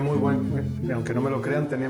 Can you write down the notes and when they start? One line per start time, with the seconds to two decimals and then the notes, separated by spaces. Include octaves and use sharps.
0.14 G#2 G#3 C4
0.47 F2 C3 G#3
0.80 D#3 A#3 F4
1.15 A#2 A#3 G#4
1.48 D#3 C4 F4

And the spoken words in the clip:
muy buen, aunque no me lo crean, tenía